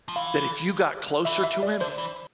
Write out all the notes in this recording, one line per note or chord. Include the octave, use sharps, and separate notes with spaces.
F3
E3 F5
E3 E5
E5
D5
D3 C5
E3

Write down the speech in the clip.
that if you got closer to Him,